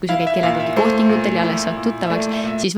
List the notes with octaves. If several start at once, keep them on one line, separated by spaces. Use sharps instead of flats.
E4 F5
E5
A#2 F5
E5
A3 C5
A#2
E4
A#2
E5
A3 D5
E5
A#2 E5